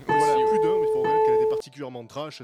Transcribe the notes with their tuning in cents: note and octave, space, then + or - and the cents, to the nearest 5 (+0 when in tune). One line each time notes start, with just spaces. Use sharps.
A4 -15
A4 -10